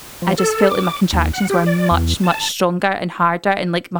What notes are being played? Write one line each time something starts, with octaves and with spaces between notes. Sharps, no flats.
F3
A4
D6
D#2
F#5
G4
D5
E2
A5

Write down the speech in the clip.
I just felt like my contractions were much, much stronger and harder, and like my